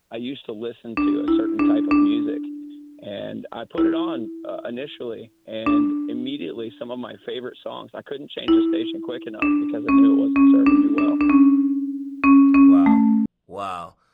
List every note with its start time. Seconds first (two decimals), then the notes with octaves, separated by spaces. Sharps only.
0.97 D4
1.28 E4
1.59 D4
1.91 D4
3.78 E4
5.66 D4
8.48 E4
9.42 D4
9.89 C#4
10.36 C#4
10.66 D4
10.98 D4
11.21 D4
11.30 C#4
12.24 C#4
12.55 C#4
12.86 A3